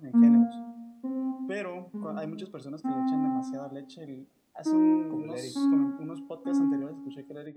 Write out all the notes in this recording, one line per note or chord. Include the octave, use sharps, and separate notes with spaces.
A#3
C4
G#3
C4
D#4
C#4
C#4